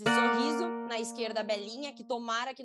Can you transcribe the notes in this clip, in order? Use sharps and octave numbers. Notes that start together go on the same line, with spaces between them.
A#3 A#4 D5 F#5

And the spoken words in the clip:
e Sorriso, na esquerda a Belinha, que tomara que